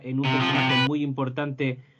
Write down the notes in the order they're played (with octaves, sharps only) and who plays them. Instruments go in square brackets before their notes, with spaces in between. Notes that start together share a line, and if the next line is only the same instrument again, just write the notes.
[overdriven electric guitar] C3
F3
C3
B4